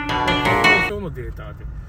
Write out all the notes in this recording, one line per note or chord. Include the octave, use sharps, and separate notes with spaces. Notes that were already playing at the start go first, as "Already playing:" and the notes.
Already playing: D4
B2
D4
A#2
F#4